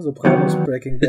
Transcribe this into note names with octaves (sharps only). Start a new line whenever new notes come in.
E2 D#3 F#3